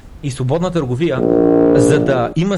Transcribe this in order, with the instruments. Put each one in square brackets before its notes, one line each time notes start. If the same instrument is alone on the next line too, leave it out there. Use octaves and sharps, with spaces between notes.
[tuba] A#1